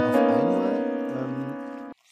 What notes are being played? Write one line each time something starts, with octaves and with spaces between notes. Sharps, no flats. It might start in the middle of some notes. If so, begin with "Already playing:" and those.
Already playing: B3 D#4
A#3 C#4